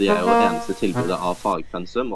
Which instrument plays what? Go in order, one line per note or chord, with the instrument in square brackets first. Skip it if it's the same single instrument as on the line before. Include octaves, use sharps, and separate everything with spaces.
[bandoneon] G#3
A#3
B2